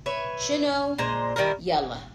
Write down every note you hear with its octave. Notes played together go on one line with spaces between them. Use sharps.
B4 C#5 E5
A#2 G#3 C5 A#5
D#3 G3 E4 A#4